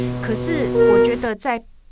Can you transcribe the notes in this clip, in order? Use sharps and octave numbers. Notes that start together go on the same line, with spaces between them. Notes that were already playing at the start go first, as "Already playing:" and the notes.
Already playing: B2
A#4